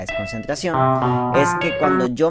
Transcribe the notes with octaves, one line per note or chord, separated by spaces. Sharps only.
E5
C3
B2
F3
C#5
F#3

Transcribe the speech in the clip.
desconcentración, es que cuando yo